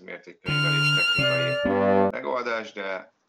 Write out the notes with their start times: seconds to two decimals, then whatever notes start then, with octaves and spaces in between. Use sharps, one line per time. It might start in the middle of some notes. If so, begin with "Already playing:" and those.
0.48 D3 F6
1.18 C3 D5
1.65 G2 B3